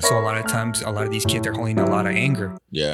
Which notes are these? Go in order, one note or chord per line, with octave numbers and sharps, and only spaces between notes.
A#4 C#5 E5 B5 C#6 A#6
A3 F6
G4
A2
F#3 E4 G4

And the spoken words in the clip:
so a lot of times a lot of these kids are holding a lot of anger Yeah.